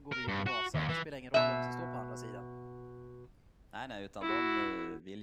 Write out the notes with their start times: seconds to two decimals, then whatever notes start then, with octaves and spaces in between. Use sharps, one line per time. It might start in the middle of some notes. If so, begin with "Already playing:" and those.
0.13 A#4
0.28 G2
0.46 F#4
0.74 D#2
0.89 E3
1.34 B2 E5
4.21 E4 F#4